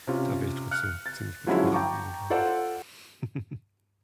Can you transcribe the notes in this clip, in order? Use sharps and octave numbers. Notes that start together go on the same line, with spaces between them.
C3 C#4 F4
F6 F#6 C#7
A6
D3 F3 F#3 G#3 C#4 E4
G5 A5 A#5 C#6 D6
F4 A4 C5 D5 F#5